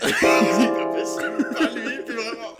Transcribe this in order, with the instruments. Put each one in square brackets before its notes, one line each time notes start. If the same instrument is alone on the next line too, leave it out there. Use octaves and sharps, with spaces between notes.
[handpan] E4 G4 G#4 C5 D5 F5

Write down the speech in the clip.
Ah, c'est pas possible, pas lui, puis vraiment,